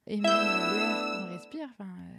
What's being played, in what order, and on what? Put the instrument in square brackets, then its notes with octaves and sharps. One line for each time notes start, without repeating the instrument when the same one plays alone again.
[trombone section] A3 B3 D4 [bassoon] E4 [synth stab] E5 G6 [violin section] E6